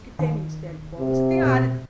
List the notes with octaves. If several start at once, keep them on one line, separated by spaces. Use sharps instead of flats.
D#3
C3
B2